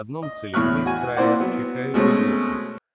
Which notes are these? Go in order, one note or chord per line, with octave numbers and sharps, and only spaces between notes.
D#5
E2 A2 C#6 F6 F#6
F#4 G#5
A#3 C4 E4 C5 D5 F#5
F#3 B3
B2 G#3 A3 C4 C#4